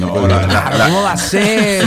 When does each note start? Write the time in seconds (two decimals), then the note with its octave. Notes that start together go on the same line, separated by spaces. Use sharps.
0.02 D5
0.21 F#2
0.45 F4
0.68 F5
0.80 A6
1.08 A#1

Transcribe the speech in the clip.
No, fue la- bien. la- la- ¿Cómo va a ser?